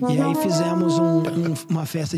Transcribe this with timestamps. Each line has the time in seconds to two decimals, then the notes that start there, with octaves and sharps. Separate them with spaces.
0.01 B3
0.18 C#4
0.34 D#4
0.50 E4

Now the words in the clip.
E aí fizemos um- um- uma festa